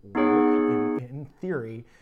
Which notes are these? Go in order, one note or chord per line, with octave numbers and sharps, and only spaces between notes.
B3 D#4 G#4 C#5 F#5